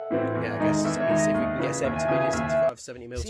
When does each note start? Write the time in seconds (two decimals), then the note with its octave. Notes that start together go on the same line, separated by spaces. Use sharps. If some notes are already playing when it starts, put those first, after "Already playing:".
Already playing: A4 E5 F#5
0.11 A2 E3 C4 E4
0.35 E2
0.60 D#3 G#3 D#4
0.84 E2 E5
1.01 C#5
1.09 D#3 G#3 D#4
1.17 D#5
1.34 D#2
1.58 C#3 E3
1.83 D#2 E5
1.96 G#5
2.08 C#3 E3 G#5
2.21 G#5
2.33 D#2 E5